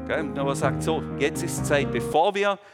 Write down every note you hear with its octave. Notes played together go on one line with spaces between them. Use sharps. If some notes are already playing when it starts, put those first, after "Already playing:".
Already playing: D#2 C4
G#3
D#3
D#2
A#3
D#3
C3
C2
A#3